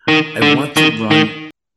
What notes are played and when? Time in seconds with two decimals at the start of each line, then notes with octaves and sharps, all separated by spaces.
0.08 D#3
0.42 D3
0.77 D#3
1.11 D#3